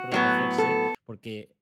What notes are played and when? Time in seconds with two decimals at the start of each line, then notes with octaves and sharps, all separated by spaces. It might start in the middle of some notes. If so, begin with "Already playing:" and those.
Already playing: F#4
0.12 A2 F#3 B3
0.58 A4